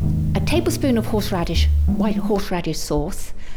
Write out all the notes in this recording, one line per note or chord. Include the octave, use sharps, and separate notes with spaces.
F1 D#2 G#2
A1 F2 A#2
D2
F3 G3 G#3